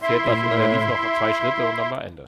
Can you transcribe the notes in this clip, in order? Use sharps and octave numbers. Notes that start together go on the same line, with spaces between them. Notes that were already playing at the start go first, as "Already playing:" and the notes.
E4 E5 C6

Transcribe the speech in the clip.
fertig dann, und er lief äh, noch zwei Schritte und dann war Ende.